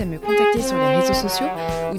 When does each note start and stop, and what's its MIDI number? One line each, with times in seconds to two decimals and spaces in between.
0.24 0.51 68
0.61 1.17 60
1.23 1.53 54
1.55 1.88 52